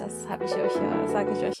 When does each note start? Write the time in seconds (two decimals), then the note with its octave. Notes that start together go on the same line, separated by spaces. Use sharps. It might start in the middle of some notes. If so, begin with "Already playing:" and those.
Already playing: E2 E3 A3 F#4 B4
0.40 F#4 B4
0.51 A4 D5
0.63 F#4 B4
0.75 F#2 D3 A3 E4
0.92 E4 A4
1.09 F#4 B4
1.26 F#4 B4